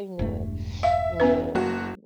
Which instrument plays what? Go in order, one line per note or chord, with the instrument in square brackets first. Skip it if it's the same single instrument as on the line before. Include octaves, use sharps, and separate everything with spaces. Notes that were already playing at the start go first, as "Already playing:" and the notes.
[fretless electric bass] E1 G2 A3
[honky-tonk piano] E5 [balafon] F5
[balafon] B3 C#4 B4
[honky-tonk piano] F#1 F#4 [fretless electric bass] A#3